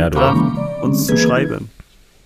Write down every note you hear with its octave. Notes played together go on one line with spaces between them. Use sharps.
F5 G5 A#5 B5 C#6 D6
C#3 E3 G#3 A#3 C#4
D5
D3 G3 G#3 C4 C#4
E3 A#3 G#4 B4 G#6
E4